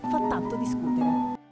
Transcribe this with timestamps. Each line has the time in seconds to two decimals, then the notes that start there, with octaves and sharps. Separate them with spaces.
0.04 B2 A5
0.19 G#3 A#5
0.35 B2
0.45 B2 B5
0.66 B2
0.81 B2
0.86 A#5
0.97 B3 G#5
1.07 A5
1.13 B3